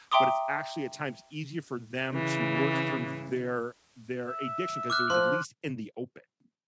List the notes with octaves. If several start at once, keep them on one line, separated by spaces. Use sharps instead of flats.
E5 G5 A#5 C6 D6 D#6
C#3 E3
E5
D6 F6 F#6
F3 F4 C6 F#6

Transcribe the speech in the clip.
but it's actually at times easier for them to work through their their addiction because it was at least in the open.